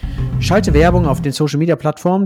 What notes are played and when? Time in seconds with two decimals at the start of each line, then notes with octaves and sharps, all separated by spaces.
0.03 C#3
0.18 C3
0.32 G1
0.49 F#2
0.68 C2
0.90 B2
1.04 E3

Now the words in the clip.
schalte Werbung auf den Social Media Plattformen.